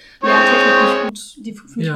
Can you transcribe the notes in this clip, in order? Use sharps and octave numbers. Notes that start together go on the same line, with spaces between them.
G#3 C4 C#5